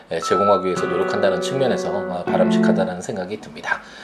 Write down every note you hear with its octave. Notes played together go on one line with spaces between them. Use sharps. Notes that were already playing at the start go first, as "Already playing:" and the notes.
E6
F#3 B3 G4 D#6
F3 A3 F#4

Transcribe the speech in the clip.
제공하기 위해서 노력한다는 측면에서 어, 바람직하다는 생각이 듭니다.